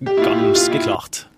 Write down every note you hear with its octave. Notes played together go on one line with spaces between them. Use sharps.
G4
E4
F4
G4
F4
E4